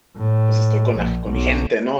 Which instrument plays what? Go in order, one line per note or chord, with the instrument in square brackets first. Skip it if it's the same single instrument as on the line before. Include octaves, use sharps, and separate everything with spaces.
[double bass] A2
A#1
B1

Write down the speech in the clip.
pues estoy con, con mi gente, ¿no?